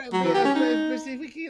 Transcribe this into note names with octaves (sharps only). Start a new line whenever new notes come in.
F#3
E3
G4
C#4
D#4